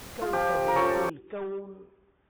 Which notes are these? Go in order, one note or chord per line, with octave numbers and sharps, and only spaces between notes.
F4
F3 G4
A#4
C#4 F4 A4